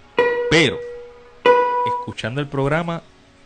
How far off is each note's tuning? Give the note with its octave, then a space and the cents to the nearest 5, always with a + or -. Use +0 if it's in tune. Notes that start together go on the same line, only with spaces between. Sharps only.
B4 -40
B4 -10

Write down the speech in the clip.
Pero escuchando el programa